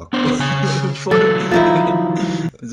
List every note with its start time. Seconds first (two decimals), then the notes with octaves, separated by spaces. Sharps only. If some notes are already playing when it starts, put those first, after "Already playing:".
0.13 B3 D4 C5
0.39 C#3 G#5
1.11 E3 F#3 A4
1.51 F3 D#4 E4